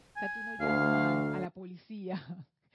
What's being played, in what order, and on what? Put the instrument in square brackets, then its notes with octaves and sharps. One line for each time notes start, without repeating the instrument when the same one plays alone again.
[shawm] G#5
[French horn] D2 [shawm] F5